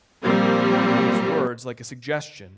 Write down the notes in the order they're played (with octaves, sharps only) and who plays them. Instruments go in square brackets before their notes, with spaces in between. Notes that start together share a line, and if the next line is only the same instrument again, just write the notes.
[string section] A#2 F3 G3 A#3 C4